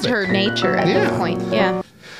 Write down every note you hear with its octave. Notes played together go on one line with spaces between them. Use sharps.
B6
A#2 A#6
F#6
F#3 E6
G5
A#2 C#5
F#3
C#5
F#3 D5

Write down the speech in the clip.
just her nature at Yeah. this point. Yeah.